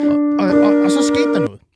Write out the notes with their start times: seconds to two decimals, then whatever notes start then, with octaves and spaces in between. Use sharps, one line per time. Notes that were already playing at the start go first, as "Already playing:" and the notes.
Already playing: D4
0.49 D4 A#4